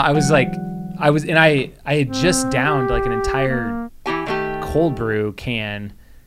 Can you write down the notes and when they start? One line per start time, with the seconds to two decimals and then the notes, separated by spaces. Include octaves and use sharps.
0.15 D#3 F3 G3 F#5
2.03 C4
2.66 G4
3.48 A#3
4.06 E3 E4 G4 G#5
4.26 D#3 A3 G4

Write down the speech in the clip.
I was like, I was, and I, I had just downed like an entire cold brew can,